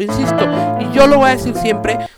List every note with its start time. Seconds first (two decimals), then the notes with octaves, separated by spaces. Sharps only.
0.09 A2
0.23 E3 E4
0.38 E3 D4
0.53 A2 F4
0.67 A2
0.76 B3
0.82 E3
0.90 B3
0.96 E3 A3
1.11 A2
1.25 A2 G3
1.41 E3
1.55 F3 F4
1.71 A2
1.85 A2 F4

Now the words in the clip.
Insisto, y yo lo voy a decir siempre,